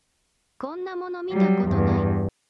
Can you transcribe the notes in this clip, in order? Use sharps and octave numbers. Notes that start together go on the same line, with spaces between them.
F#3 G3
E2 G2